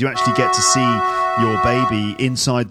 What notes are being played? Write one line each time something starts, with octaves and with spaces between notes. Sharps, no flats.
F#4 E5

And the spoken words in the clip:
you actually get to see your baby inside